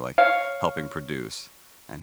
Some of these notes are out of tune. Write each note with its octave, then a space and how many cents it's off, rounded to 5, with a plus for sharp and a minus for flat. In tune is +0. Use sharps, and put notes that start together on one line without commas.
C#5 +0 F5 +0